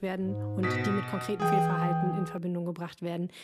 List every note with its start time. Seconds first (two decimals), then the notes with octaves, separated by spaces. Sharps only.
0.19 G#2
0.63 B2 B6
1.40 E3 G#4 G5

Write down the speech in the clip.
werden und die mit konkretem Fehlverhalten in Verbindung gebracht werden.